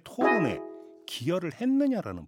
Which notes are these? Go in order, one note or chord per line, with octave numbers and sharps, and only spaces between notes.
E4 F#4 G#4 D#5 G#5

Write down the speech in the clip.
토론에 기여를 했느냐라는